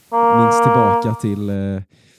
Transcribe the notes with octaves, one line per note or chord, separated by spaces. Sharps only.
A#3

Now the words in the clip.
minst tillbaka till, eh,